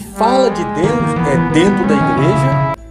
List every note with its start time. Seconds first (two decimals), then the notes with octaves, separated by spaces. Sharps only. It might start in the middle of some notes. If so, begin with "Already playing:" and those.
0.16 G3
0.49 G#3
0.84 D#3 A#3
1.00 D#3
1.16 E3 B3
1.34 E3
1.50 D#3 B3
1.67 G3
1.84 G#3 C#4
2.01 D#3
2.17 C#3 E4
2.34 C#3
2.52 C#3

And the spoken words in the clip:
fala de Deus é dentro da igreja